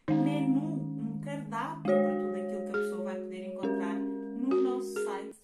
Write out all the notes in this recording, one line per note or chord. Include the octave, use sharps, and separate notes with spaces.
D#3 G#3 C#4 D#4
G#3 F#4 C#5
G#4
G#3 C#4 A#4
F#4
G#4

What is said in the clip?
menu, um cardápio para tudo aquilo que a pessoa vai poder encontrar no nosso site